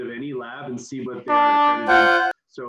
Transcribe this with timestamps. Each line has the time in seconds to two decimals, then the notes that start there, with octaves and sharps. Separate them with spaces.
1.29 D4
1.88 F4 C5 F#5